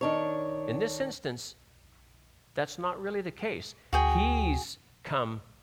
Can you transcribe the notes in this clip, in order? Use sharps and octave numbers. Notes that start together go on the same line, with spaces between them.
D#3 D4 C#5
D2 F#4 G#4 G5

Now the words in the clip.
In this instance, that's not really the case. He's come